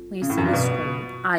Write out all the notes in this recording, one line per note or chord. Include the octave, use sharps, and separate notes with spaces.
C#3
A2
F#2
G2
B2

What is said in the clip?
conhecidas como A